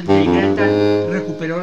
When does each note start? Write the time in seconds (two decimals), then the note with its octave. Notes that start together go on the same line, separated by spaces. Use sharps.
0.08 G2
0.25 F2
0.41 G2
0.58 G#2